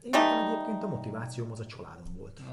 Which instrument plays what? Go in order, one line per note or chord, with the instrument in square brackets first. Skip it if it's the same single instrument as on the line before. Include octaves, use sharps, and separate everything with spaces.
[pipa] E3 G3 A3 D#4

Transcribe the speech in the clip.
Én nekem egyébként a motivációm az a családom volt.